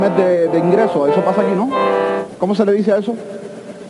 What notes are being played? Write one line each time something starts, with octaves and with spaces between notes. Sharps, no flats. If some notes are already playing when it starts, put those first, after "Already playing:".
Already playing: F2 C3 E3
C4
E2 C3 F3 A4
G4
E2 E3 G3 A4
A#4
G2 E3 G3 C5